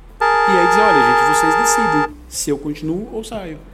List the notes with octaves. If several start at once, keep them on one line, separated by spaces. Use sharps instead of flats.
G#4 A#4 A5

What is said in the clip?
e aí dizer, olha, gente, vocês decidem se eu continuo ou saio.